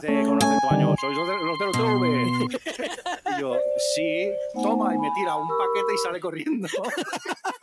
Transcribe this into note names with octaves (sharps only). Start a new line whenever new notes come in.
A3 C#4
G#5
D3 D#3 G3
C6
B2
C5 D5
A3 B3 D#4 C5 F#5 G#5
G#5 B5
G4 A#4 B5 C#6 E6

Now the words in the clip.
y dice con un acento año, ¿sois los, de- los del OTV? y yo, sí, toma, y me tira un paquete y sale corriendo.